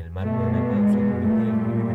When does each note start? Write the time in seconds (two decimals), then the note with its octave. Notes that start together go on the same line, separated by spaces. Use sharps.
0.20 B2 G3 A3
0.72 G#3
1.23 G3 A3
1.28 A#2